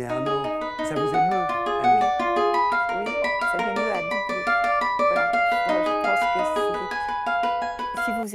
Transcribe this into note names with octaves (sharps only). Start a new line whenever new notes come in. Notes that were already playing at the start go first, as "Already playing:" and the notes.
D#4
G#4
D#4
B4
D#4
G#4
F#5
D5
F4
G#4
F#5
D5
F4
G#4
B5
F5
A#4
D5
B5
F5
A#4
D5
D5
B5
D5
F5
D5
B5
D5
F5
F5
B4
D#4
G#4
F5
B4
D#4
G#4
B4
G#5
B4
F5
B4
G#5
B4
F5